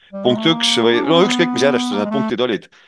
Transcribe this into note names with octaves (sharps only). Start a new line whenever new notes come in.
G3
G#3
A3
A#3
D4
C#4
C4
B3
A#3
G#3
A3